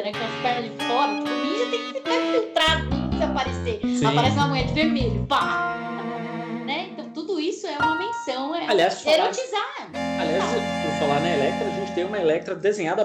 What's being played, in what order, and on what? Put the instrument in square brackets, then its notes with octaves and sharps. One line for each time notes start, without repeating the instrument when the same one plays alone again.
[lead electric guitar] D#2 [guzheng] C#3 G5
[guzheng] D4 D#5 F#5 [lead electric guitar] G#5
[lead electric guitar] B3 [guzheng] F#4 C#5
[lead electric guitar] D#4 A4 [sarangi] E4
[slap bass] D2
B1
C2
F2
B3
D3
G#2
D#3
F1
A#3
B1
[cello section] E3 A#3 [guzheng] F4
[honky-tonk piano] A#5 F6
[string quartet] F2 A3 C4 D5 F5 G#5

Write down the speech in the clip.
né? Com as pernas de fora. Tipo, ninja tem que ficar infiltrado, não precisa aparecer. Sim. Aparece uma mulher de vermelho, pá! né? Então, tudo isso é uma menção, é Aliás, erotizar. Aliás, por falar na Electra, a gente tem uma Electra desenhada